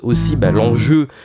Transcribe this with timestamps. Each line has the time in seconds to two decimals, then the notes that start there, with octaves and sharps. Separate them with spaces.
0.12 G#1 E3
0.44 G#2 D#3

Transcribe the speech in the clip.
Aussi, bah, l'enjeu